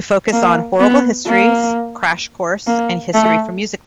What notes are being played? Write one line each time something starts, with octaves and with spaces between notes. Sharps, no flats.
A#3
B3
A#3
A#3
A3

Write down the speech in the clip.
focus on horrible histories, crash course, and history for music